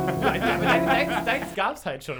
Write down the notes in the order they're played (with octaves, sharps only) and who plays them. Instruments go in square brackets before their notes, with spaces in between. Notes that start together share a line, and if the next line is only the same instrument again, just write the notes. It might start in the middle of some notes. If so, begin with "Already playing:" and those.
Already playing: [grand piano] C#2 C#3 F3 E4 F#4 E5 F#5
C#2
F4 F5
C#3 F3
E4 E5